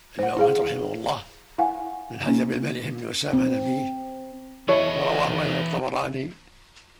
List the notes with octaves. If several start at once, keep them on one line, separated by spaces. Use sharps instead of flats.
C5 F#5
E4 G#4 F5
E4 F5 F#5 G#5
A#3 C#4
C4
E3 E4 A4 C#5 D#5